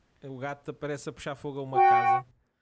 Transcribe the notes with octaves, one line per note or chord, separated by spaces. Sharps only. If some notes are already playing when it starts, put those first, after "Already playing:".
F#4 G5